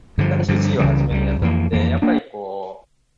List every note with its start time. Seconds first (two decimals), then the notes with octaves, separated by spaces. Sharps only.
0.18 G2 D3 F3
0.49 G2 D3 F3
0.79 C#2 C#3 E3 G3
1.10 C#2 C#3 E3 G3
1.41 F2 E3 A#3
1.72 F2 E3 A#3
2.02 A#3 D4